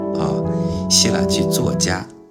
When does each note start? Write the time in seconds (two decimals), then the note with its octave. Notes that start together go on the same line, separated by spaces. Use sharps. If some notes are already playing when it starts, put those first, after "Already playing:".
Already playing: G3 E4
0.14 E3
0.43 F#2
0.73 F#2
1.03 G3
1.33 E3
1.62 F#2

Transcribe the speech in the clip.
啊，希腊籍作家